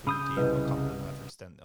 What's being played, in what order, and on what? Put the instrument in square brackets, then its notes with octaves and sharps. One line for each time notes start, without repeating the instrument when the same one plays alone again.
[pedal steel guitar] C#3 D#6 G6 [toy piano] B5 [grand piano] E6
[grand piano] C2 C3 [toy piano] B4 D#5